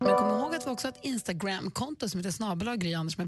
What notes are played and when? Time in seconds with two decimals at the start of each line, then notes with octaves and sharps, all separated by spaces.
0.01 B3 D5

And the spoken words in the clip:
Men kom ihåg att vi också har ett Instagram-konto som heter snabel Gry Anders med